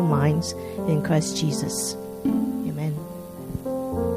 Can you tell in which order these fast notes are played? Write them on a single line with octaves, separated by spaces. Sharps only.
C#4 A3 C4